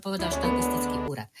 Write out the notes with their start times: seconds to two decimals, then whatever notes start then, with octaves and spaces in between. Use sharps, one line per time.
0.19 D2 D3 G#3 D4 E4
0.32 C#4
0.43 B3